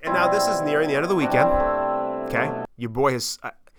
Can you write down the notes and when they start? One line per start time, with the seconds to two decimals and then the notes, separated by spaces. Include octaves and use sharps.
0.07 B2 G3 C4 E4
1.21 C3 G3 D4 F#4
1.40 C4 E4
1.60 A3
2.36 B2 F#3 A3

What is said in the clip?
And now this is nearing the end of the weekend. Okay. Your boy has uh,